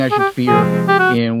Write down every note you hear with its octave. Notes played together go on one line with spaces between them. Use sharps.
G#4
G4
C3 F3 G#3 C4 G#4
G4
F#4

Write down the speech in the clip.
I should fear in